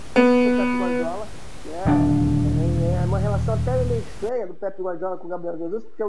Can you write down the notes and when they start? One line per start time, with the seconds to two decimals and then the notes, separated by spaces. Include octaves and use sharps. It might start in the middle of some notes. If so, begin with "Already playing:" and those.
0.16 B3
1.85 D#1 D2 D4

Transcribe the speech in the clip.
o Pepe Guardiola. Né? É uma relação até meio estranha do Pepe Guardiola com o Gabriel Jesus, porque o